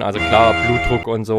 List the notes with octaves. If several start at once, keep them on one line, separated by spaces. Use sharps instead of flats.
E2 F5